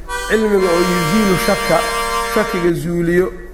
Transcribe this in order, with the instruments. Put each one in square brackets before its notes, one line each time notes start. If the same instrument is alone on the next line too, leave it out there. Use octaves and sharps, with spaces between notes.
[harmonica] G4 B4
G3 A#3 C6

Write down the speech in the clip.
cilmiga oo yusiilu shaka shakiga zuuliyo